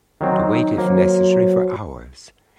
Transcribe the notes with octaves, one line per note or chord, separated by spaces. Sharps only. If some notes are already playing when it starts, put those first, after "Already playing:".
D#3 F#3 C4 D#4
F#3 A#3 C5